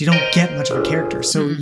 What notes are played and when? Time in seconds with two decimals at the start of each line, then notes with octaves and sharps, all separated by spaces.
0.12 A#4 C5 D#5 G5
0.71 G1 G#4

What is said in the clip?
You don't get much of a character, so Mm-hmm.